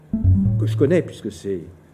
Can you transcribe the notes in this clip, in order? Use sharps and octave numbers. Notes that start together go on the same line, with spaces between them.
A3
F#2
G3
A2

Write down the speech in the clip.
que je connais, puisque c'est,